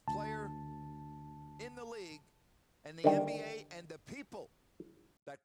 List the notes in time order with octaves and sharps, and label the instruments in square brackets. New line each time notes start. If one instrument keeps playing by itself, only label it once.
[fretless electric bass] D2 [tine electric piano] A5
[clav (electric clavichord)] D3 D#3 G3